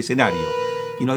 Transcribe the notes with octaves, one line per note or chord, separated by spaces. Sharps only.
A#4 B4